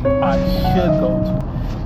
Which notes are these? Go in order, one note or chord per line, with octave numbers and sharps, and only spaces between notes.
C4 C#5
F#3
F#3
F#3 F#5
E5
D#4 D#5
F#3